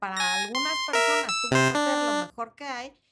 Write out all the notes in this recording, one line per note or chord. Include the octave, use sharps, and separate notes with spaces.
G#5 A#6
C6
A#4 E5
E6
C3 C5
D4